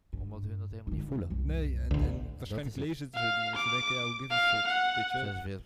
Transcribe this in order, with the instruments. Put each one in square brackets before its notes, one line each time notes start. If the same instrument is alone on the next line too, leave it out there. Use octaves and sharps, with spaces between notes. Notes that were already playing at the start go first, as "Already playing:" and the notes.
[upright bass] G2
D3 D#4
C2 F#2
[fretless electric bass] A1 D2
[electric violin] F5
D6
F5
F#5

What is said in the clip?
Omdat hun dat helemaal niet voelen. Nee, en, en waarschijnlijk lezen ze het niet eens. Ze denken, ja, who gives a shit? Weet je?